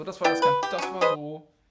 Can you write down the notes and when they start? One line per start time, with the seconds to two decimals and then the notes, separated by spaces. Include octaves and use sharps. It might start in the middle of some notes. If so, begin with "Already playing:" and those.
0.24 B3 E4 D5 G5
0.42 B4
0.63 G4
0.78 F#3 C#4
1.01 G#3 B4 C5 D#5